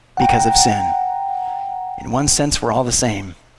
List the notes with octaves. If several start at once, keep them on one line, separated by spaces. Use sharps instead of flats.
F#5 G5 A#5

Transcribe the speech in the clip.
because of sin. In one sense, we're all the same.